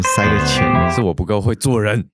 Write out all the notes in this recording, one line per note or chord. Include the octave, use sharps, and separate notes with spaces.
C5
B3
C5
G4
E4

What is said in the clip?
塞个钱呢嗯？是我不够会做人。